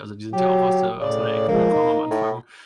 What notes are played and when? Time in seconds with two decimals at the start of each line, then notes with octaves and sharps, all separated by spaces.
0.33 F#3 G4
1.01 A2 C#3 D5
1.48 F3 G#3 A#3
1.70 D#4
2.11 A2